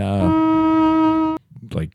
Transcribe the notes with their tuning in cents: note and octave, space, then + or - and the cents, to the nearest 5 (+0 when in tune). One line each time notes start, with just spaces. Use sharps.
D#4 +40